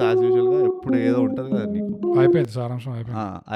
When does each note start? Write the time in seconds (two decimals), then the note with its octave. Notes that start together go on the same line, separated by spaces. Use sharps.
0.01 F#4
0.89 C4
1.52 G#3
2.03 F4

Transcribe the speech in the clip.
యాజ్ యూజువల్గా ఎప్పుడు ఏదో ఉంటుంది కదా నీకు. అయిపోయింది సారాంశం అయిపోయింది.